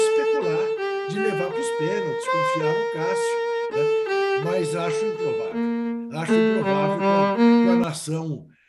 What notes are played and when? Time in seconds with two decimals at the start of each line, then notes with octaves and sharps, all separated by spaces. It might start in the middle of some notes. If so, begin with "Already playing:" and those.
Already playing: A4
0.43 A4
0.79 G4
1.16 G4
1.53 A#4
2.26 C5
2.62 A#4
2.99 A#4
3.72 A4
4.08 G4
4.45 A4
4.81 A4
5.17 A4
5.54 A#3
6.28 A3
6.64 G3
7.01 G3
7.38 A#3